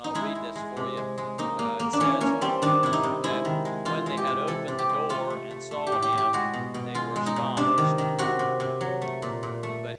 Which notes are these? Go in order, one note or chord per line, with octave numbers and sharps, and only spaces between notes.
D#4
G#3 E4
G#3
G#3
C3
G#3
G#3
A#3 D#4
A#3
A#3
D4
E3 C#4
A#3 C#4
G3 C4
D#3 D4
C3 E4
D#4
C3
G#3 E4
D#3
G#3
E3 F4
G#3
G4
C3
E3 A4
C3
G4
G#3
A3 F4
A3
A3
A3
G4
A2
G4
A2
G4
G#3 F#4
B2
B2
G#3 F4
G#3
D#4
B2
C3 D4
D#3
D#3
C3 F#4
C3
C3
F#3
A3
A#2
A#2
A3